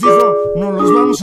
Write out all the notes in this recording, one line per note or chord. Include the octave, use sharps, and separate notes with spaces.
F4 G#4 D5 D6
D4 F4 G#4 D#6
D6
D#6